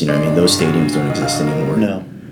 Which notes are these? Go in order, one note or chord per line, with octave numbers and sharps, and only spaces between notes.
G#3 D5
G2
G2
D2
D3
D2
D2 D#5
F5
D2
D#5
A#3 A#4
G3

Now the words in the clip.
You know, what I mean, those stadiums don't exist anymore. No.